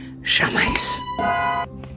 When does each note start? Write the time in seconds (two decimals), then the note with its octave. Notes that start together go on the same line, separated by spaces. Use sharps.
0.66 B5
1.19 G#3 B4 F5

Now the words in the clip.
Jamais.